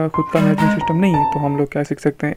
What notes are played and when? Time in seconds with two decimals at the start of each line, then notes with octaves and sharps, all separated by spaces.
0.14 C6
0.36 G3
0.58 G#3 A#5
0.81 A#5
1.14 A5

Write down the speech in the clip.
खुद का मैनेजमेंट सिस्टम नहीं है तो हम लोग क्या सीख सकते हैं?